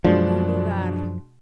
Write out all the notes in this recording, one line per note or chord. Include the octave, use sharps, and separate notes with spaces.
F#2 B2 F3 G#3 D4